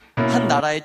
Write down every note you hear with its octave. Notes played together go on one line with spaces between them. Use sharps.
B2 A#3 C#4 E4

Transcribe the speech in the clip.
한 나라의